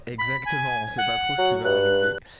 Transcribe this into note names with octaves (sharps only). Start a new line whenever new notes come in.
B5
G#5
F#5
F#3
G2 F#6